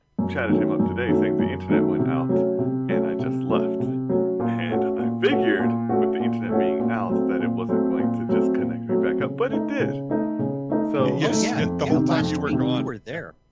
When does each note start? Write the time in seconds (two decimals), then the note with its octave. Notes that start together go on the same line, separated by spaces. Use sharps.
0.19 F#2
0.49 D#3 F#3 A3 C#4
0.79 F#2
1.09 D#3 F#3 A3 C#4
1.39 F#2
1.69 D#3 F#3 A3 C#4
1.99 C3
2.29 F#3 A3 C#4
2.59 C3
2.89 F#3 A3 C#4
3.19 C3
3.49 F#3 A3 C#4
3.80 C3
4.09 F#3 A3 C#4
4.40 A#2
4.69 A3 C#4 F#4
4.99 A#2
5.30 A3 C#4 F#4
5.59 A#2
5.89 A3 C#4 F#4
6.20 A#2
6.49 A3 C#4 F#4
6.80 A#2
7.09 F#3 A3 C4
7.40 A#2
7.69 F#3 A3 C4
7.99 A#2
8.29 F#3 A3 C4
8.59 A#2
8.89 F#3 A3 C4
9.20 C#3
9.49 A3 D#4
9.80 C#3
10.09 A3 D#4
10.39 C#3
10.69 A3 D#4
10.99 C#3
11.29 A3 D#4
11.59 F2
11.90 C3 D#3
12.19 F2
12.49 C3 D#3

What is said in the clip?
chatted him up today saying the internet went out, and I just left, and I figured with the internet being out that it wasn't going to just connect me back up, but it did. So Yes, oh yeah, yeah, the yeah, whole time you were week gone. You were there.